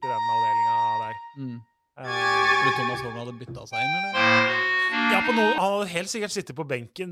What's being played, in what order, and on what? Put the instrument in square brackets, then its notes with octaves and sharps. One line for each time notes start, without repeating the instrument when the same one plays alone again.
[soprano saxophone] A#5
[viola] G4 C#6 [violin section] G#5 G#6 A6
[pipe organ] G5
A2 A#3 C5 C6
F#4
A#3 D4
D#4